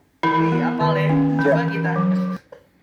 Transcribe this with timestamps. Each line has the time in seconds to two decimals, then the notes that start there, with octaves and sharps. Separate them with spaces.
0.23 E3 E4
0.52 B3
0.81 D#3
1.09 C#4
1.39 E3
1.68 E3
1.96 F#3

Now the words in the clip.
wih apa le coba kita